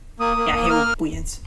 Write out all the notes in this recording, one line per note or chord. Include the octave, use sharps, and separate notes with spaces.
A#3 D#6
A#3
A#3
D#6
A#3 F6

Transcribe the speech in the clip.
ja, heel boeiend.